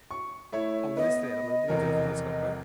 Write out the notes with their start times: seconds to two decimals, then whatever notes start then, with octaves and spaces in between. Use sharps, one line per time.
0.11 C#6
0.52 A3 E4 C#5
0.97 B3 D#5
1.68 F1 E2 A#4